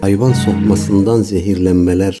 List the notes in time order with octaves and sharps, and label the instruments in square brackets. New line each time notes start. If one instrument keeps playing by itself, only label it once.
[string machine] F#2 D#3 G#3 F#5 A#5